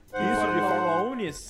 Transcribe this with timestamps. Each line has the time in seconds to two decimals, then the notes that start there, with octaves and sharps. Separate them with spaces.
0.14 G#2 C5 F#5